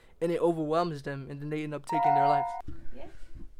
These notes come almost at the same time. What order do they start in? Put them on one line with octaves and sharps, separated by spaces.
A#5 F5 B5 F#5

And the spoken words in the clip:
and it overwhelms them and then they end up taking their lives